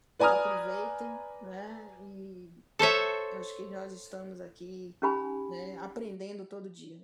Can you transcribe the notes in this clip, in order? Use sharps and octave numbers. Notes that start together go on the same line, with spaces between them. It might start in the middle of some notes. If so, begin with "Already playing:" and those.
B4 D5 G#5 A#5 D#6 F6
A4 C5 C#5 E5
C#4 D#4 G4 G#5 B5